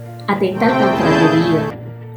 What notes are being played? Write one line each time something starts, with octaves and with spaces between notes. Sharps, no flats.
C3 A3 C4 G5
E2 C#3 E4 G#4 A5 G6
A3